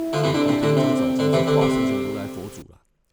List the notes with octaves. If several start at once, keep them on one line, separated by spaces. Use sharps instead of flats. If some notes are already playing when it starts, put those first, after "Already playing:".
Already playing: E4
D3 F3
C3 E3
D3 D4
C3
D3
C3 C4
D3
C3 E3
D3
C3